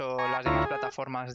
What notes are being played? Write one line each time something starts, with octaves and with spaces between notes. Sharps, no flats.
G#5 A#5 C#6
D2 E4 F4 C#5 A#5
G#4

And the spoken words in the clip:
o las demás plataformas